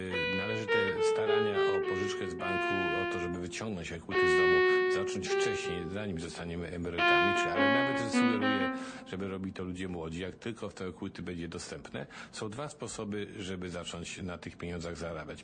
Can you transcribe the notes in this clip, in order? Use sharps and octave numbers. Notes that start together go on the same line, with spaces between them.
B4
A#4
A4
G#4
G4
F#4
F4
F#4
G4
F4
C#4
B3
C4